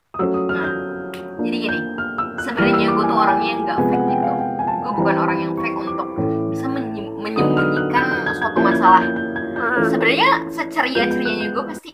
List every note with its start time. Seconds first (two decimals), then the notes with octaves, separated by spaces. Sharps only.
0.14 D#6
0.19 F#3 A3 C#4 E6
0.34 D#6
0.49 F6
0.64 G6
1.39 F3 A#3 D4
1.69 G6
1.98 F6
2.18 E6
2.38 F#6
2.58 E3 G3 A#3 F6
2.73 E6
2.88 D6
3.03 G#5
3.16 G5
3.28 G#5
3.78 C3 F3 G#3 B3 G#5
3.93 F#5
4.08 G5
4.23 F5
4.38 G5
4.59 G#5
4.67 A5
4.93 B5
4.97 E3 G3 C4 A#5
5.27 B5
5.57 C#6
5.87 D6
6.17 A2 E3 A3 C#4
7.36 D3 F#3 B3 D#4 D#6
7.57 F6
7.77 F#6
7.96 G6
8.11 G6
8.26 G#6
8.42 G#6
8.56 F3 A#3 C#4 E4 G6
8.71 G#6
8.86 G6
9.01 G6
9.16 G6
9.36 G#6
9.56 G6
9.76 E3 A3 C#4 F4
10.95 F3 G#3 B3 G6
11.11 G6
11.25 F#6
11.41 G6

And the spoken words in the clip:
nah jadi gini sebenarnya gue tuh orangnya yang nggak fake gitu gue bukan orang yang fake untuk bisa menyembunyikan suatu masalah hmm. sebenarnya seceria cerianya gue pasti